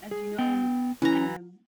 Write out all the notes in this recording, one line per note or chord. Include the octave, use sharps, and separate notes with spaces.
G#4
B3 G5
E3 C#4 A#5